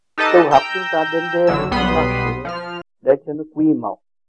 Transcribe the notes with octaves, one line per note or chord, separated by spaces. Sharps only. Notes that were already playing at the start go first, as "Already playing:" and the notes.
D#4 G4 A4 B4 D#5 A5
G5 A#5 E6 G6
G1 D3 F#3 E6
B1 G3 B3 B5 C6 D#6
F3 F6